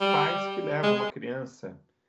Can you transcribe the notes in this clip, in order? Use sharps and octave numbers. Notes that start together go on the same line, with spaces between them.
G3
G#3